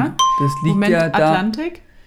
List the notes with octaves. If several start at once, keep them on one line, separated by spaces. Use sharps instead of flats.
C6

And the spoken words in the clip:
Genau. Das liegt Moment, ja da. Atlantik?